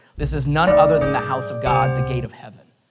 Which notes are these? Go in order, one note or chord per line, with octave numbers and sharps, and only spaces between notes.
A#1 B2
C#2 A3 D#4 D5
G#2 F#3 G#4 D6 G6
C#2 C3 G4 C5 F#5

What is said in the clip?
This is none other than the house of God, the gate of heaven.